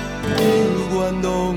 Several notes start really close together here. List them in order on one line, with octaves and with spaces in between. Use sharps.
D3 A3 B2 D#3 F3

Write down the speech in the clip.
永远拢